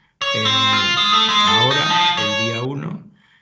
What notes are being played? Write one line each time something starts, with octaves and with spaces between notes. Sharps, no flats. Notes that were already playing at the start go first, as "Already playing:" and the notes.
C#5
C4
F4
G#3
A3
G#3
A4
D#4
F3
C#5